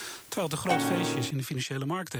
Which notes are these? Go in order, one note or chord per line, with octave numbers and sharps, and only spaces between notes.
A#2 D3 D#3 C#4 F#4 F#5 G5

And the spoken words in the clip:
Terwijl het een groot feestje is in de financiële markten.